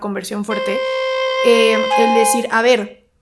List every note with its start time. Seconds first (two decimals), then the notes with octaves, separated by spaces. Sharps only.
0.51 C5
1.90 G#5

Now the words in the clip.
conversión fuerte, eh, el decir, a ver,